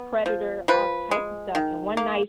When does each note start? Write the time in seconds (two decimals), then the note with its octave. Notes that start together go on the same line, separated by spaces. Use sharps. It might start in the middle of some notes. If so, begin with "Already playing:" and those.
Already playing: B3
0.26 F3
0.68 F3 B4
1.11 G#3
1.55 D#3
1.97 A#3